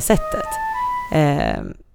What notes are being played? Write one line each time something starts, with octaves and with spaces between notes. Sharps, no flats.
D#5
A5
B5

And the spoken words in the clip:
sättet. Eh,